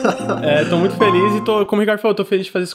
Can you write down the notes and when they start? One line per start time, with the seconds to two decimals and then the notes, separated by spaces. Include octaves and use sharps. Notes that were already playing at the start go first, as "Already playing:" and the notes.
Already playing: C4
0.19 A#2
0.47 F3
0.74 F3
1.00 A#2 C6